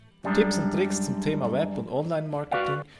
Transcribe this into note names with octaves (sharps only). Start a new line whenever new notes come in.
F#2 G3 G#3 D4
F#4 B4 D5 F5